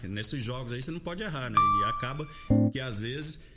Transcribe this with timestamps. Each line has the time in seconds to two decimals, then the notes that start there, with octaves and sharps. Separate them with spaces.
1.57 D6
2.50 A2 C4 D4